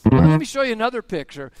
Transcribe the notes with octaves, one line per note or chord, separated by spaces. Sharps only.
A2
C3
E2
D#3